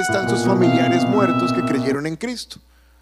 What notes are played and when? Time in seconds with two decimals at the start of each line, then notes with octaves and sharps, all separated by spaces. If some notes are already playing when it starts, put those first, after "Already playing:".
Already playing: F#5
0.09 A2
0.22 B2
0.26 A#2
0.44 B2
0.62 C3 F5
0.98 B2
1.16 E5